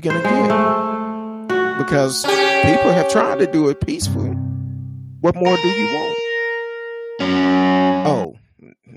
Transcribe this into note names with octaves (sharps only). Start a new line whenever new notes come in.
C5
G#3
A3
F#4
C#4 G4
G2 C3
A#4
F#3 C#4